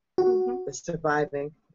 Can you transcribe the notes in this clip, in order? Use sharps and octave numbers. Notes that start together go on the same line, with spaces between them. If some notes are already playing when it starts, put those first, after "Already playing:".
F#4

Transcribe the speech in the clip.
mm-hmm. the Surviving